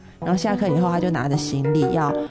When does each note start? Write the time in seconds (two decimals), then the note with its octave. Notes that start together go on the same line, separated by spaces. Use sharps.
0.22 E3
0.49 B3
0.69 B4
0.96 D#4
1.33 D3
1.65 A#4
1.82 F#4
2.09 D4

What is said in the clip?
然后下课以后，他就拿着行李要